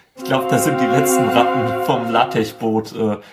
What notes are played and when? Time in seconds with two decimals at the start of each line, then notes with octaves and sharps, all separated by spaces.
0.20 C4 F#4 F5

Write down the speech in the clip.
ich glaube, da sind die letzten Ratten vom LaTeX-Boot äh,